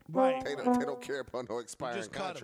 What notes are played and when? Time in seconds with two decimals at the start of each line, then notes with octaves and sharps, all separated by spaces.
0.16 C4
0.65 B3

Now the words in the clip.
Right. They don't. They don't care about no expiring just cut contract.